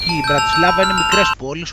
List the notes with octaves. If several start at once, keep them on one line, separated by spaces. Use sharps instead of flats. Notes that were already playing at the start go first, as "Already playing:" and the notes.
Already playing: D7
A5
E6 G6
A5 F7
E6 G6
B5
F6
A5 F7
C6 E6 G6 E7